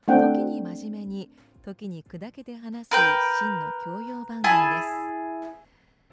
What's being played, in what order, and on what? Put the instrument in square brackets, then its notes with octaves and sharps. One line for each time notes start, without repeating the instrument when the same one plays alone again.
[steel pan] A3 C4 D4 F#5 G5
[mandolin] A#4 B4 G5
E4 G#4 G#5 A5